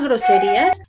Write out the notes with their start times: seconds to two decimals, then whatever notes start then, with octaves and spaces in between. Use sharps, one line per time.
0.22 F#5
0.33 G#5
0.45 F#5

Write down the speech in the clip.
groserías,